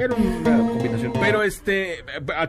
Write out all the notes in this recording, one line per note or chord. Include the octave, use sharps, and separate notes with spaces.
A#3
A#3
C4
C3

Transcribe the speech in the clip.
Era una combinación. Pero este,